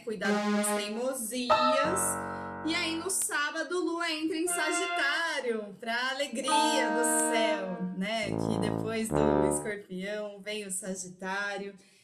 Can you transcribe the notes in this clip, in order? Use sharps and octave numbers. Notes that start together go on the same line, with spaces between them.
G#3
D#5 A5 E6
F#1
F4 C5 F5
A#3 D#4 A5 D#6
A1
D2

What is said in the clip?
Cuidado com as teimosias. E aí, no sábado, Lua entra em Sagitário, para alegria do céu, né? Que depois do escorpião vem o Sagitário.